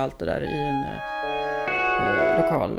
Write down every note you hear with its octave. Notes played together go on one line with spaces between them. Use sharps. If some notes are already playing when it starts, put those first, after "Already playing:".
G#5
C#4 D#4 G#5
D3
C#2 F#4 G#4 F#5
E4